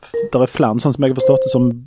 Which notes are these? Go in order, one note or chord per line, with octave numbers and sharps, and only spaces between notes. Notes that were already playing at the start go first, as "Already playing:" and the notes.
A#4
C5